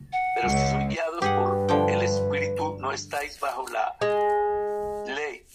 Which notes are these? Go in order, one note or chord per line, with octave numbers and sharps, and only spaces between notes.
F#5
C#2
G2 G4 G#4 B4 F#5
D3 F3 G5
G#3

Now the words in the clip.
Pero si sois guiados por el espíritu, no estáis bajo la ley.